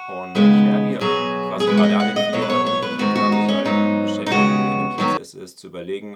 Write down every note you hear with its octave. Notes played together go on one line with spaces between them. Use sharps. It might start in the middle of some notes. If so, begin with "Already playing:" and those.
Already playing: F#4
D#2 C#3 G#3 B3
B2 F#3 B3 G#4
G#4
B2 G#3 B3 B4
F#5
D#5
F#5
D#5
B2 F#3 B3 C#5
B4
C#5
C#5
B4
G#2 D#3 G#3 B3 F#4
F#4
D#4
C#4
G#2 F#3 B3 D#4
D#4
D#2 C#3 G#3 B3 F#4
D#3 F#3 B3